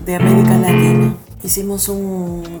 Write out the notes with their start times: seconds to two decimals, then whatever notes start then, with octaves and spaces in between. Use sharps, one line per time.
0.20 C3 F3 A3 A4
0.68 C3 F3 A3 G#4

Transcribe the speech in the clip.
de América Latina. Hicimos un